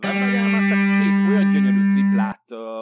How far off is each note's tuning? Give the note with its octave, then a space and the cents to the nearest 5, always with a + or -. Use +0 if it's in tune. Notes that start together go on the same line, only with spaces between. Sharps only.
G3 +15